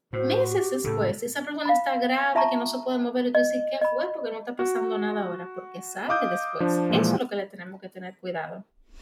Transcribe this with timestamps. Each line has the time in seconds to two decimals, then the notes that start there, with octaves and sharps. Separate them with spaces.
0.13 A2 F#4 C5
0.48 G4
0.84 A2 C#3 A4
1.65 F5 B5
2.35 F4 E5 A5 A#5 C#6
3.35 D#5
3.81 D#5 B5
4.59 F#4
6.09 D#5 F5 D6 D#6 G6
6.60 F3 D4
6.90 A#2 E3 F3 G#3 A#3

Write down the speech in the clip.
meses después. Si esa persona está grave, que no se puede mover y tú dices, ¿qué fue? Porque no está pasando nada ahora, porque sale después. Eso es lo que le tenemos que tener cuidado.